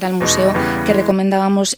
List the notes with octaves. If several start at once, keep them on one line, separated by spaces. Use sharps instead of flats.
E2 B2 G#3 D#4
E2 C#3 E3 G3 B3
E3 G#3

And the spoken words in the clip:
era el museo que recomendábamos